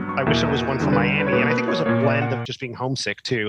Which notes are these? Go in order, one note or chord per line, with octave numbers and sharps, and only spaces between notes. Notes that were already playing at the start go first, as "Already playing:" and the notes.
Already playing: G2 F#3 B3
C#6
E2 B2 A#3 E5
E2 D3 G3
B4
B4
C#5
B2 A#3 B4
B4
C#5
A#2 A#3 C#5
D5
F#5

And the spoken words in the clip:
I wish there was one for Miami, and I think it was a blend of just being homesick too.